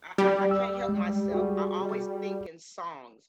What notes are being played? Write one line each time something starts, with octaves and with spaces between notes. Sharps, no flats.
G3
E6
G#3
F#4 G#4